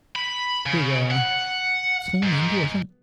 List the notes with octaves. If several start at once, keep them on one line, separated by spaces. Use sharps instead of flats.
B5
C#3
F#5
G#2